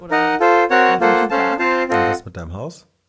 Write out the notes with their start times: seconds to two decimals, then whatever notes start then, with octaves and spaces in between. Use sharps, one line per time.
0.11 D#4 A#4 D#5 F#5
0.40 F4 A4 C5
0.70 C4 F#4 A#4 C#5 F#5
1.00 A#3 F4 A4 C5 F#5
1.30 C#4 A4 C5 F5 A5
1.59 C4 F4 C5 F5 A5
1.89 C4 F4 A4 D#5 F#5